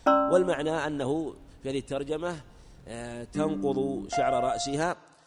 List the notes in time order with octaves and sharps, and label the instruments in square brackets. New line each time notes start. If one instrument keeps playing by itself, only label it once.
[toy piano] C#4 D5 A#5 C6 E6
[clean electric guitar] G2
F5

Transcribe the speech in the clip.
والمعنى أنه في هذه الترجمة آه، تنقض شعر رأسها